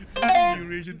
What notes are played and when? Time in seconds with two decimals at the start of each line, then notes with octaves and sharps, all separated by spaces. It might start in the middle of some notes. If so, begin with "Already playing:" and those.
0.16 C5
0.22 A#3
0.28 F#4
0.35 F4